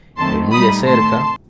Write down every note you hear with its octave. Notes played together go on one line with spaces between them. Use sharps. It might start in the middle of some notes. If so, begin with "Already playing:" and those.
F#2 D#3 A3 C4 A5 C6
A2 G3 D#4 B5 D#6
D#3 A3 C4 A5 C6